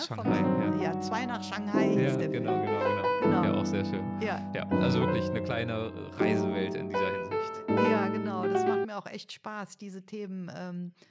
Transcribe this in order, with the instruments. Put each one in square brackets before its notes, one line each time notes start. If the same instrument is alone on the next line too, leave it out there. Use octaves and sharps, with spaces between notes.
[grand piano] G2 D#3 F#3 [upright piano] B3
[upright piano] C4
D#4
F#4
[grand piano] D#3 G3 C4 E4 G4
[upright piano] F#4
A4
C5
B4
B4
[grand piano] G2 E3 B3 [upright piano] A4
[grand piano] F#2 D#3 F#3 [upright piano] B4
[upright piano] A4
B4
C5
[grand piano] F#3 A3 D#4 G4
[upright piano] B4
A4
[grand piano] A2 G3 D#4 [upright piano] A4
[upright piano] B4
A4
G4
F#4
G4